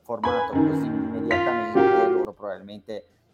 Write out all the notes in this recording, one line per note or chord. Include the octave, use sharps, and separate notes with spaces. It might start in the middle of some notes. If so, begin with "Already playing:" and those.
B4 G#5 B5
F#2 D#3
F4 B6 F7
F#3 F4 G4 A#4